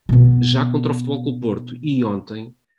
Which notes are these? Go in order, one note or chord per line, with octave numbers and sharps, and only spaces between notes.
B2 B3